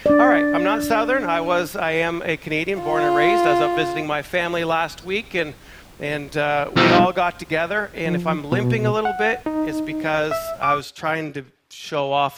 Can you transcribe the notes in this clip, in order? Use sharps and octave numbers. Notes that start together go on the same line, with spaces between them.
D4 D5
F4
B1 F3 G3 D#4 E6
F3
B2
F#5
D#4
E5
D6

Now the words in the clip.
All right, I'm not Southern. I was, I am a Canadian, born and raised. I was up visiting my family last week, and and uh, we all got together. And if I'm limping a little bit, it's because I was trying to show off